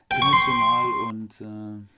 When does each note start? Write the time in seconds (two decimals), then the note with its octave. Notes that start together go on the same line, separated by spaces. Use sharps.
0.11 G5
0.22 C#6
0.33 C6